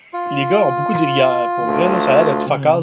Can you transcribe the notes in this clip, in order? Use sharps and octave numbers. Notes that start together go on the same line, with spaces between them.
F4
D2